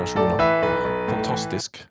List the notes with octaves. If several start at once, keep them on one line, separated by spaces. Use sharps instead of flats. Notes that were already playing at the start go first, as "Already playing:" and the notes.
Already playing: B1
A2 A4 D5
E3 B4 E5
B1 B4
B1
A2
E3